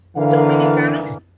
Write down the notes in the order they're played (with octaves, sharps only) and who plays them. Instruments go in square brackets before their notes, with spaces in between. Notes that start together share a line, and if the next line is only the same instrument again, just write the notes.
[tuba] D3 [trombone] E3 [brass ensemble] A#4 F5